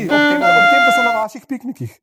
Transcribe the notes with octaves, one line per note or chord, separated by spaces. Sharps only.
D4
F5